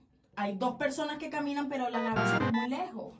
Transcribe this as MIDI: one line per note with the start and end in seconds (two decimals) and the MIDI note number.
1.94 2.08 71
1.94 2.08 75
2.16 2.38 46
2.16 2.38 54
2.16 2.38 55
2.16 2.38 65
2.16 2.38 89
2.40 2.50 44
2.40 2.50 47
2.40 2.50 60
2.54 2.65 81
2.54 2.65 83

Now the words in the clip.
Hay dos personas que caminan, pero la grabación es muy lejos.